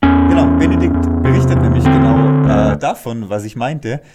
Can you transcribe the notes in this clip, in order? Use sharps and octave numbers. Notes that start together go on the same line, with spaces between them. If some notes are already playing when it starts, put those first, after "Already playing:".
E2 C#4
E2
E2
E2
C3
E2
D3 C4
D3
D2